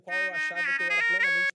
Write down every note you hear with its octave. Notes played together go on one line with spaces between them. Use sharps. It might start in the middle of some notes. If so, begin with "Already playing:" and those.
D#4
D#4
D#4
C#4
D#4
G#4
A#4
A#4
C#5